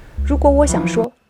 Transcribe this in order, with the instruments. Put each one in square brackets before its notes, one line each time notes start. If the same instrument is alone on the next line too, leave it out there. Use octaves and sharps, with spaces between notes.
[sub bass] C#2
[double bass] E3 F3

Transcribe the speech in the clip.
如果我想说